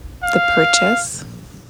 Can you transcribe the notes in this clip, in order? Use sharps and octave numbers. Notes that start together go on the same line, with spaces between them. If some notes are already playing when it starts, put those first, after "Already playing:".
F5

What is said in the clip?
the purchase